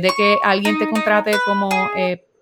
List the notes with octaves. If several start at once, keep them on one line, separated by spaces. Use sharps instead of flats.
C#6
D#4
D#4
B4
G#4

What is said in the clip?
de que alguien te contrate como eh,